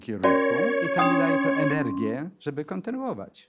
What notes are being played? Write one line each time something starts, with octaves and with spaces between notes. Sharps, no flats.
C#4 F#4 A#4 C#5 D5
C#4 D4 G5 C6 D#6